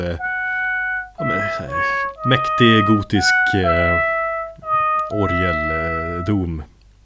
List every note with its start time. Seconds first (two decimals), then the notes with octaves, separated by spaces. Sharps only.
0.20 F#5
1.19 E5
1.68 C#5
2.17 D#5
3.15 F#5
3.64 E5
4.63 D#5
5.11 E5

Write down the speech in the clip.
eh, ja, men, här, mäktig gotisk eh, orgel, eh,